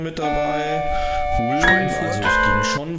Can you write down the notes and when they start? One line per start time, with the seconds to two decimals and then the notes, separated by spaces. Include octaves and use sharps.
0.21 D4 F#5
0.68 D5
1.63 G#6 A#6
2.24 A3 B4 C5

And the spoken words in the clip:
mit dabei, Ulm, Schweinfurt. also es ging schon